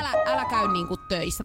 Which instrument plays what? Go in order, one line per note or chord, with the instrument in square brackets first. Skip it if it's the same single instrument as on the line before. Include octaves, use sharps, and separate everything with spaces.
[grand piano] D#5
A5
B5
C#6
D#6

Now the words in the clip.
älä, älä käy niin kuin töissä.